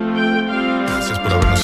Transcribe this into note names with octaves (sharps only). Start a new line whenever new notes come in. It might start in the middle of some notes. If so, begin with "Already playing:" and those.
Already playing: F3 A3 C4 F4
G5
G3 C4 F4 F5
F5
F3 A3 D4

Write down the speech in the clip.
Gracias por habernos